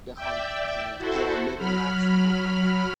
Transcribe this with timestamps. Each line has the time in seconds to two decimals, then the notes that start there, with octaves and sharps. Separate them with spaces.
0.16 D5 E5 G5
0.98 E4 F#4 A4 C5
1.58 F#3 B5 F6